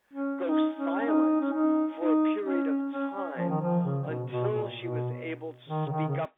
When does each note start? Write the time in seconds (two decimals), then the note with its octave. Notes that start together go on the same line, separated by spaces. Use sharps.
0.13 C#4
0.45 D#4
0.76 C#4
1.01 C#4
1.07 D#4
1.41 C#4
1.53 D#4
1.98 D#4
2.44 C#4
2.91 C#4
3.15 C#4
3.38 F3
3.50 D#3
3.61 F3
3.84 C#3
4.07 B2
4.30 B2
4.53 A#2
4.76 B2
5.68 D#3
5.86 C#3
5.92 D#3
6.09 C#3